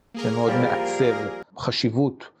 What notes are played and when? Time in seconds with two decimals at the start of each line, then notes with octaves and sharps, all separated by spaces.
0.14 A#3 G#4 A#4
0.47 F3 G3 D5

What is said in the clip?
שמאוד מעצב חשיבות